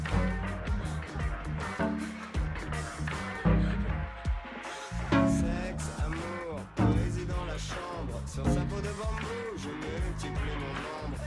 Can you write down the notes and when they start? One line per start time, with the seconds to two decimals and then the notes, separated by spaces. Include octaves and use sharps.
0.11 G#1 F#2 D#3 F#3
1.79 D#2 D#3 F#3 A3 D4
3.45 A1 G#2 E3 G3
5.12 A#2 F#3 A3 C#4 E4
6.79 B1 A2 F#3 A#3 D4
8.44 D2 C#3 F3 A#3 D4